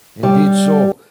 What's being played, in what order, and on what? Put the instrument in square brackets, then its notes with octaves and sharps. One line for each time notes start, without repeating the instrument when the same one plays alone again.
[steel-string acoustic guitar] G3